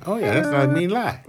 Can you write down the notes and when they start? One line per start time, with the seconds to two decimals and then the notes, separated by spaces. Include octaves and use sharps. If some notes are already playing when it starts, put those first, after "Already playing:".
0.23 G#4
0.34 D#4
0.45 D4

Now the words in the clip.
Oh yeah, that's not a mean lie.